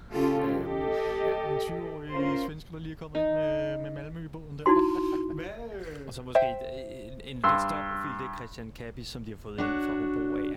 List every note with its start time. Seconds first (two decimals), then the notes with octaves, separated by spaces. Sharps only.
0.12 C#3 C#4 F4 G4 A4
0.57 G4 A4 D#5
2.12 C#4 F4 A#4 C5
3.15 D#4
4.66 D#4 E4 F#4 C6
6.35 C5 E5 G5
7.44 G2 C6 E6
9.58 D4 F#4 C#5